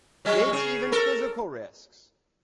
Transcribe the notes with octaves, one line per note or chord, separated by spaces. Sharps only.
F#3 G3
C#3 G#4
A4 A#4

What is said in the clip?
maybe even physical risks.